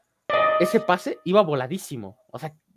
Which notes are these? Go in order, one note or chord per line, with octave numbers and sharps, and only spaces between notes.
D5 D#5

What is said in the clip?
Ese pase iba voladísimo. O sea,